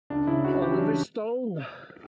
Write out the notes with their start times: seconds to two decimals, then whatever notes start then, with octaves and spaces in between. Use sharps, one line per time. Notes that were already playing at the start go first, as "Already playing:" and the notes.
0.10 C#2 D4
0.27 C#3 E4
0.44 C#2 F#4
0.62 E3 G4
0.71 C#4
0.79 D4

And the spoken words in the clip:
Oliver Stone